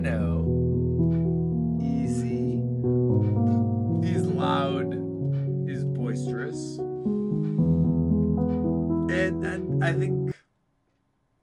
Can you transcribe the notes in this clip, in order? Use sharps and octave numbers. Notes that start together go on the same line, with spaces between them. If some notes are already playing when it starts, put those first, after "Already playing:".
Already playing: E2
E2
B2
E2
E3
F#4
A#3
A#3
B2
B2
B2
B2
G#2
A#3
A#3
E3
F#3
C#4
F#4
C#4
C#3
F#3
C#3
B3
F#4
D#4
F#4
G#3
D#3
E2
E2
G#3
B3
E3
E4
E4
F#3
C#3
F#3